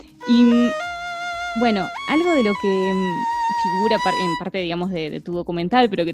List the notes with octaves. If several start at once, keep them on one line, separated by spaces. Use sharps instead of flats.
B4
D#5
F5
C#6
C#6
B5
A#5
B5